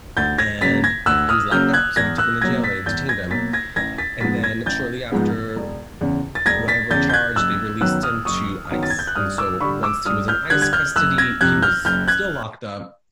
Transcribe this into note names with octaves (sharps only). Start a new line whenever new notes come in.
D2 G6 A6
G#6 A#6
C#3 F#3 A#3 A6 B6
G#6 A#6
D2 E6 F#6
D#6 F6
C#3 F#3 A#3 F6 G6
F#6 G#6
E2 G#6 A#6
E6 F#6
B2 F#3 A#3 G#6 A#6
A6 B6
E2 G6 A6
G#6 A#6
B2 F#3 A#3 A6 B6
G#6 A#6
A1 G#6 A#6
A6 B6
G#2 F3 G#3 B3 A6 B6
G#6 A#6
A1 G6 A6
G#2 F3 G#3 B3
E1
E2 C#3
A6
E1 G#6 A#6
A6 B6
E2 C#3 G6 A6
G6
F#6 G#6
F#1 E6 F#6
F#2 D#3 F#3 B3 E6 F#6
D#6 F6
F#1 C#6 D#6
F#2 D#3 F#3 B3
A6
G#6
G6
F#6
G2 D#6 F6
D6 E6
D3 G3 B5 C#6
D6 E6
G2 D#6 F6
F6 G6
D3 G3 F#6 G#6
G#6
F6 G6
F#1 E6 F#6
G#6 A#6
F2 C3 F#6 G#6
F6 G6
F#1 F6 G6
F#6 G#6